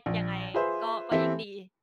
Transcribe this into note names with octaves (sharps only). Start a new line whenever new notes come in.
A#1
F4 G#4 B4 C5 E5
E3 C4 G4 A4 E5